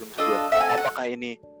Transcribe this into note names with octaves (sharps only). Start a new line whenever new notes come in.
D4 F4 A4 D#5
C4 D#4 F#4 A4 E5
G#5
A5
F#5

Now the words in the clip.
gitu maksud gua. Apakah ini